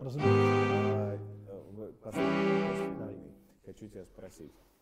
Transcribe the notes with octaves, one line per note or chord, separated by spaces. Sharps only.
G#2 D#3 G#3 B3 G4
E3 G3 C#4 G4